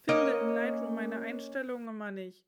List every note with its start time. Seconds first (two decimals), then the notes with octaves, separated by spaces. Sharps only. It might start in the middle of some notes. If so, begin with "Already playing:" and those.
0.09 A#3 C#4 D#5